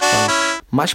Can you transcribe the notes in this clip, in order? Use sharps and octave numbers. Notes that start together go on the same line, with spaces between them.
D4 F#4
C#4 E4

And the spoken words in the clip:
quando mais